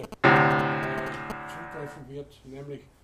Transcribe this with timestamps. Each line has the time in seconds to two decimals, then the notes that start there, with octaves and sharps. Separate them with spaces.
0.24 D2 A2 C3